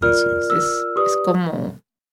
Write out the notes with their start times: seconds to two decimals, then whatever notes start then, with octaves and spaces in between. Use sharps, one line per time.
0.02 F4 A#4 D5 F6
0.50 E6
0.96 G4 B4 D5 D#6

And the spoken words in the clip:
Así es. Es, es como